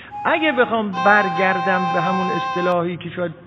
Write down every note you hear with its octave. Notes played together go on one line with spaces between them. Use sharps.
G#5
C5 G5
C5